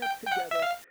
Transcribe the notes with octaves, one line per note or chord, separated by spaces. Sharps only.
G5
G5
F#5
E5
F5